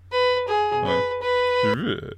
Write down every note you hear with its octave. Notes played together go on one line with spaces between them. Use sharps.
B4
G#4
B4
B4